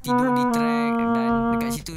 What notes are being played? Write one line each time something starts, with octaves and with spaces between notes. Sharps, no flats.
B3
C4
B3
A#3